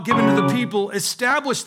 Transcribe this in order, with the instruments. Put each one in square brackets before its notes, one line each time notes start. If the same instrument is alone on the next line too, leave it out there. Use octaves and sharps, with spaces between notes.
[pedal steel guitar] C#3 F#3 C#6
D6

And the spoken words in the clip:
given to the people established